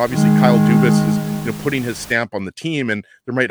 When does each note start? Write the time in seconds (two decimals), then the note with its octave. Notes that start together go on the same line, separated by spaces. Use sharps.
0.12 D#3 G#3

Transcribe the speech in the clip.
Obviously, Kyle Dubas is you know putting his stamp on the team, and there might